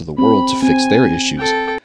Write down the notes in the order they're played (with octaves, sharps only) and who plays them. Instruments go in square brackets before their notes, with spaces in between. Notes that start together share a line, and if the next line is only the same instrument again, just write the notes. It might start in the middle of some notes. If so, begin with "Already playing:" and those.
[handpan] C4 [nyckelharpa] B5
[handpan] C4 [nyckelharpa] G#5
[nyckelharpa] A4 G5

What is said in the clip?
of the world to fix their issues.